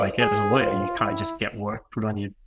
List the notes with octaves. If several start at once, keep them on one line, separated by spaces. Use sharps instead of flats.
G#4
F4
E4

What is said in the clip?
Like as a lawyer, you kind of just get work put on your